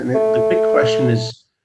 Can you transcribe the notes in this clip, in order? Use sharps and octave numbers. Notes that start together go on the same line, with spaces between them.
A3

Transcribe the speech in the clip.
And it, the big question is